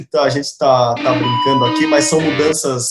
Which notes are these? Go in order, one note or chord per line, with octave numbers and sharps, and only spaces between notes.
D4 D#4
B5
D#4
G3 D4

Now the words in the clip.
tá, a gente está tá brincando aqui, mas são mudanças